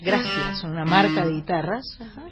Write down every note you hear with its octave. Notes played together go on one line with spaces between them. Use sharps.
B3
G3
D#3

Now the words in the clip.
Gracias, son una marca de guitarras